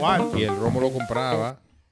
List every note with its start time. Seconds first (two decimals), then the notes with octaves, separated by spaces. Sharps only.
0.08 G#3
0.19 A#3
0.33 F#2
0.49 G4
0.66 G#1
0.81 C3
1.00 F5
1.15 A#4
1.32 D#3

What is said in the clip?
cuarto. Y el romo lo compraba